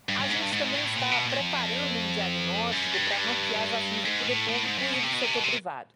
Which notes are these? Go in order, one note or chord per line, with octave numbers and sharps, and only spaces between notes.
G2
G2
G#2
G2
G#2
A2
A#2
B2
A#2
F2
F#2
G2
G#2
G2
G#2
A2
A2
G#2
F#2
B2
C3
B2
C3
B2
C3